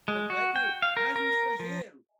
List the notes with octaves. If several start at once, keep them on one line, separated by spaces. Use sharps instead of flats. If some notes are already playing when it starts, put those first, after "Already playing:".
G#3
F#4
G5
F5
A#4
A#4
F3